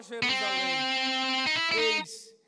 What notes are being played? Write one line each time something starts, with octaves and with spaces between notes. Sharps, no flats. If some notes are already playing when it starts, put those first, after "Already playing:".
B3
C4
D#4
E4
E4
D#4